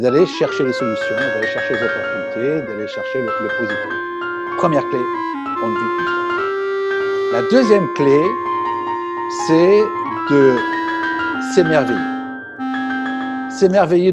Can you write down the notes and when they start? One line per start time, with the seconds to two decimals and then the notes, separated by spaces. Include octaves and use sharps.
0.08 E6
0.18 C#4 C#6
0.34 E4
0.42 G#4
0.49 G4 F6
0.65 C5
0.80 C#5 E6
1.01 G6
1.17 G6
1.21 G#6
1.42 C#5 A#6
1.58 G#6
1.74 G#6
1.82 F6
1.88 G6
2.04 F6
2.67 C5
2.79 C#5
2.92 C5
3.28 E6
3.49 G6
3.70 G#6
3.85 E4
3.90 F4 G6
4.21 F6
4.47 C6
4.52 C#6
5.14 E4 C6
5.34 C#4
5.46 E6
5.56 F4
5.76 F6
5.98 G6
6.07 F6
6.30 F6
6.38 G4 E6
6.91 G6
7.00 F6
7.31 E6
7.63 F4 C#6
7.98 A#5
8.12 C6
8.24 C#6
8.46 C6
8.65 A#5
8.87 A#5
9.17 A#5
9.39 G#5
9.49 A#5
9.80 E6
9.95 C6
10.04 C#4 C#6
10.11 E4
10.17 E6
10.27 F6
10.41 G6
10.57 G#6
10.73 A#6
10.88 G#6
11.03 G6
11.19 F6
11.34 C4 F6
11.65 G6
11.88 G6
11.97 G#6
12.59 C4
12.74 G#6
12.90 G6
13.06 G#6
13.21 G#6